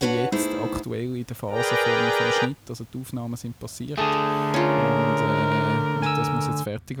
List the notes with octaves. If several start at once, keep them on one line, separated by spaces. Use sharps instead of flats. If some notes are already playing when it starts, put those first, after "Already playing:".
D4 F#4 B4 C#5 F#5
A3 B3 D#4 E4 G#4 C5
G#4 A#4 B4 D5 G5 A#5
D3 A3 G#4 A5 D#6
C#4 F4 A#4
G#5 E6